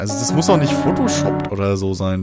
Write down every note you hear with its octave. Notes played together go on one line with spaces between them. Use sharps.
C#4
F#2
D3
C#4
F#2
D3
F#3